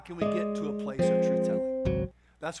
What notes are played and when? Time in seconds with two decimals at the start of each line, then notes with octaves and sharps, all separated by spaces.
0.22 G#3 D5 D#5
0.99 F3 G#3 C4
1.85 G#1 C#2 F#3